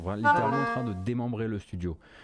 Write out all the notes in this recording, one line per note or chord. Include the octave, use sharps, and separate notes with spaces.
D4
F3
C#3
A#3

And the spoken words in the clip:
littéralement en train de démembrer le studio.